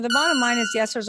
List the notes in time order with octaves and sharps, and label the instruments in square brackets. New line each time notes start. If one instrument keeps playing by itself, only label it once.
[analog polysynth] F6 F#6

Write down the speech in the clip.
the bottom line is yes, there's